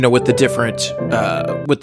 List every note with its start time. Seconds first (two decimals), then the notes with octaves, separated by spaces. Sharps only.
0.13 G4
0.18 F2 C3 G3 A4
0.29 B4
0.37 C5
0.44 D5
0.64 C5
0.71 D5
0.88 D5
0.98 E2 C3 E3 A3 C5
1.09 D5
1.18 E5
1.38 D5
1.48 C5